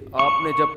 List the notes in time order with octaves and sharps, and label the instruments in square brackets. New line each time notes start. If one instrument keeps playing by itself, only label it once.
[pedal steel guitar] C#6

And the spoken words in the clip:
آپ نے جب